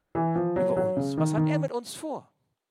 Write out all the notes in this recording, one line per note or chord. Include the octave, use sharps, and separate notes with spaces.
E3
F3
F#3
F#3
C#3
D#3
D#3